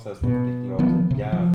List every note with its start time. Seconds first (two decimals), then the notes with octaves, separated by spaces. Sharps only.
0.23 B2
0.79 D#3 F3 B3
1.11 C3
1.32 F3